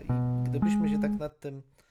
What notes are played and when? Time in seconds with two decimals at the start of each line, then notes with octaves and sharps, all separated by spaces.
0.09 B2
0.62 G#3